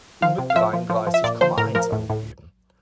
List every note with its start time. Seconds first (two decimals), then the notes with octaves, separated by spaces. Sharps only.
0.22 F3 F5
0.38 C3
0.50 F5
0.56 F3 E5
0.73 F3
0.90 F3
1.07 F3
1.14 E5
1.24 A#2 D5
1.41 F3 C5
1.58 A2 A#4
1.75 F3 A#4
1.92 A2
2.10 A2